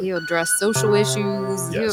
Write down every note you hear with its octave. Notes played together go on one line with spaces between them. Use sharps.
F#6
C3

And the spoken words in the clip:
He'll address social issues. Yes.